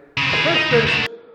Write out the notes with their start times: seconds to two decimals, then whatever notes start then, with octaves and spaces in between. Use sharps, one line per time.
0.17 C#3 C4
0.29 G#4 B4
0.54 D#4
0.71 D2
0.87 D4 F#4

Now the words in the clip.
The first is